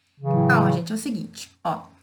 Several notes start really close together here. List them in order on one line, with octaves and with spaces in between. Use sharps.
C#3 E3 F#3 A2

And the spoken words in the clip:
Calma, gente, é o seguinte, ó,